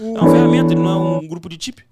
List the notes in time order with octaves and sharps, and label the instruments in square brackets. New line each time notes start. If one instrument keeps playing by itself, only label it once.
[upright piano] E3 B3 D4 A4 C#5